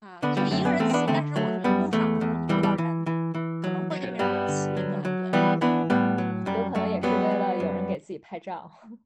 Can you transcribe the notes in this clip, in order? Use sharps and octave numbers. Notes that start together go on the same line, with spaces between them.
D3 B3 D4
G3 B3
F#2 A3 C4
B3 D4
E2 A3 C4
C4
B3 D4
D3 A3 C4
F#3 A3
F#2 G3 B3
E2 A3
E2
E3 G3
G3
E3
E3
E3
F#3
F#3
G2 G3 B3
D3
F#3
F#3
E3 G3 B3
E3 B3 D4
A2 G3 B3
F#3
F#2 G3
F#2 A3
F#3 G3 B3
F#3
F#2